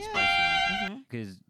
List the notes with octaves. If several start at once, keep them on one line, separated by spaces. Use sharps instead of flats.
F5 G5